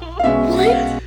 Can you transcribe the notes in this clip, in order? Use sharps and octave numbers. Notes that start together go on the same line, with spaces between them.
F5
B2 G#3 C#4 E5
F#5
F5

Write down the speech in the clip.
¿What?